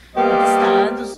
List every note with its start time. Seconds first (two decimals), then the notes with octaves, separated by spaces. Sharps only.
0.16 G3 A#3 B3 G4 C5 D#5